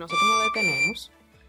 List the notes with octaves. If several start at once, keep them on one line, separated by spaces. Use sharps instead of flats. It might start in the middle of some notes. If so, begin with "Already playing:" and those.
D6
D7